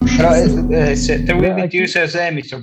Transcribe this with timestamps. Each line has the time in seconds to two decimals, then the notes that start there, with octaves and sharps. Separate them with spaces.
0.01 D#1 F2 B3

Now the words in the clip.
Pero eh, eh, es de Mr.